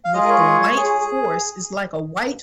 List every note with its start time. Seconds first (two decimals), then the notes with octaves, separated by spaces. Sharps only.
0.05 F5
0.14 G#3 F4 G#4 D#5
0.25 A#4
0.29 C#5
0.77 G#4
1.01 G#4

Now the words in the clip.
with the white force, is like a white